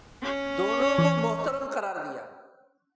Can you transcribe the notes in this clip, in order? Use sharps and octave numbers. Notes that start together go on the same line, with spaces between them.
C#4 C#5
E3